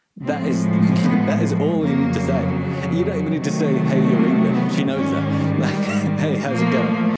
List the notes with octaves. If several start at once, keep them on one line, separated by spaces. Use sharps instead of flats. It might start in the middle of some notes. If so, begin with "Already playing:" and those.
A2 F3 G#3 C4
B3
F2 C#3 F#3 A#3
C3 D#3 F#3 A3
A#3
B3
G#2 D#3 G3 C#4
A#2 F3 A3 A#3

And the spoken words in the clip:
That is that is all you need to say. You don't even need to say, "Hey, you're English." She knows that. Like, "Hey, how's it going?"